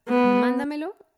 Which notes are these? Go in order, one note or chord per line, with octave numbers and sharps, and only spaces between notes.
B3